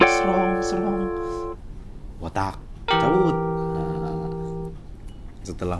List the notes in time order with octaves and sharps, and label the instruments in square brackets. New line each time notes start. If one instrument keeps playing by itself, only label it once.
[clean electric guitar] F4 A4 C#5 D5 F#5 G5
[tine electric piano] E3 G4 A#4